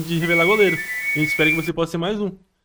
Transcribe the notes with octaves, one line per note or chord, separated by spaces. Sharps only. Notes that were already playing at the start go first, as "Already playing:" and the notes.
B6
C#7
B6
A6
B6
C#7
C#7
D7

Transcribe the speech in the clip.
de revelar goleiro. E a gente espera que você possa ser mais um.